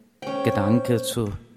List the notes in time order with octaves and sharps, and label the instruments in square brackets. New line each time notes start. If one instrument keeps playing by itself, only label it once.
[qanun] C#4 G5 [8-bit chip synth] C5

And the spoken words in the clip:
Gedanke, zu